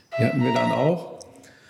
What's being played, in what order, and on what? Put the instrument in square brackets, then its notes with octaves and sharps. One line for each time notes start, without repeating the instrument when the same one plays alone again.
[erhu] E5
A#5
[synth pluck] E5